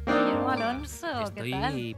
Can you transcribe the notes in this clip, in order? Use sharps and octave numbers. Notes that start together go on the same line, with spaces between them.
A#3 C4 D4 D#4
D6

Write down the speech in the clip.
Guillermo Alonso, estoy, ¿qué tal?